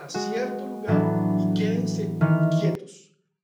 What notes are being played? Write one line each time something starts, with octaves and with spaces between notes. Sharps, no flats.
G#3 F#4
A2 E3 F#3 B3 D4
D#3 E3 F6